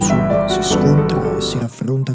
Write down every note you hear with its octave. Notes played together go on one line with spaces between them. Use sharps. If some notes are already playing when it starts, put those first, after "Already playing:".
Already playing: G1 G2 E3 B3 G5
E5
D5
F#4
G1 G2 E3 B3 A4
A4
F#4
G4
A4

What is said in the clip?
Sud si scontra e si raffronta